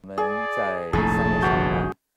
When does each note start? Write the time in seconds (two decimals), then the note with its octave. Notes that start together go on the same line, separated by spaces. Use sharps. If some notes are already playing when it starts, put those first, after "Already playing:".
0.18 G#4 D5
0.93 F1 A#1 A2 A3 G#4 A5 A#5
1.42 G1 F#4 G6